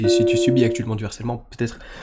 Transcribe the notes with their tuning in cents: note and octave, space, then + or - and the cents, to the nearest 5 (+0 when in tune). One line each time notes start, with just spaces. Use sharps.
F4 +0 D5 +0